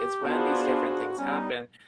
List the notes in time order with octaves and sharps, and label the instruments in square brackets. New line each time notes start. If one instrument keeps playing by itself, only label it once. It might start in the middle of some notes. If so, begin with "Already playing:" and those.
Already playing: [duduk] G4
[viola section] B3 D4 F4 G#4 C5 [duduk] F#4
[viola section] G3 B3 D#4 [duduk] C#4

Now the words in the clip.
it's when these different things happen